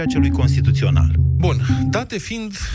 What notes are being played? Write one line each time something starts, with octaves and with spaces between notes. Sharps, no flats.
C4
E2 C#4
C#3
C#3
E2
C3
C3
G2 C4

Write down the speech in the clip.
a celui constituțional. Bun, date fiind